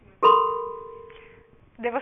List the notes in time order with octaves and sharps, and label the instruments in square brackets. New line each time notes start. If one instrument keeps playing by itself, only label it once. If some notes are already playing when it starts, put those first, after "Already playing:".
[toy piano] G4 A4 A#4 B5 C6